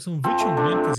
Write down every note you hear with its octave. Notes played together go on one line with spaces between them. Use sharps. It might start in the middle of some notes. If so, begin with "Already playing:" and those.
F3 C4
A3
F3 D4
C3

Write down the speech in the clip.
są wyciągnięte z